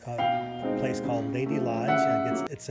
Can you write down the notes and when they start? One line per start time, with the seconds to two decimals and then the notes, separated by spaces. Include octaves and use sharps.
0.18 B2 F5 G5
0.62 G#3 C4 D#4
1.04 C#3
1.46 F3 A3
1.88 C#3 E5 F#5
2.31 F#3 A#3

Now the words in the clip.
uh, place called Laity Lodge. It's, it's